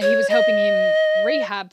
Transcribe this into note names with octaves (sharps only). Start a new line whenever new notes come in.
C#5
D#5